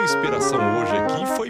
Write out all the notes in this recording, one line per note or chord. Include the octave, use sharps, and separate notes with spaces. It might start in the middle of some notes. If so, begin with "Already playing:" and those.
Already playing: A#4
C#3
D#2 G#4
C#3 G4
G4
G#2 F4
D#3
G#2 D#4
D#3 C4
C4
D#4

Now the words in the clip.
e inspiração hoje aqui foi